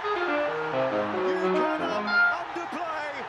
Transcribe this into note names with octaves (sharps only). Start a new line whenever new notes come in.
G#4
F4
D4
D#3
C3
G#2
F#3
F#3
D#4
F2
G#3
F5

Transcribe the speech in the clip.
You cannot underplay